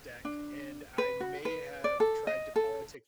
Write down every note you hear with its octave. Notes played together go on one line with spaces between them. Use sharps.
D4
B4
F#4
B4
D5
A4
D#5
A4